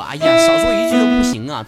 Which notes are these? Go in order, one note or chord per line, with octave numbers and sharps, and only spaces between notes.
E4
B3